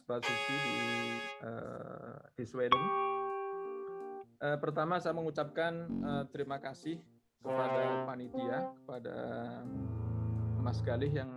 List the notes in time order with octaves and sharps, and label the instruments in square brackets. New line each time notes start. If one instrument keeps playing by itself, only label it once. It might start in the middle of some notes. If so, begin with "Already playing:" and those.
[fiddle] G#4 C#5
[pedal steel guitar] G4 C#6
[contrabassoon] F#1
[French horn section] C3
C4
[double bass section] E2 A2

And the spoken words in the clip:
Basuki di uh, di Sweden. Uh, pertama saya mengucapkan uh, terima kasih kepada panitia, kepada Mas Galih yang